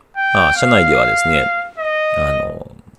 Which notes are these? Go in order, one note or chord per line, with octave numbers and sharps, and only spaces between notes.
G5
F5
D#5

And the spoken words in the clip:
まあ、社内ではですね、あの、